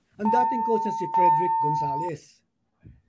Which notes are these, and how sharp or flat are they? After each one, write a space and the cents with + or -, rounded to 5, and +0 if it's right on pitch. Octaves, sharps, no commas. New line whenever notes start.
A5 +40
A5 +40